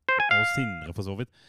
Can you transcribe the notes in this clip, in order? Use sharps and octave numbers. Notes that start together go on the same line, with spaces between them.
C5
G#5
F5